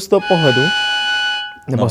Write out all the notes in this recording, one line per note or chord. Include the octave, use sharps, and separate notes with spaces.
G#5 F#6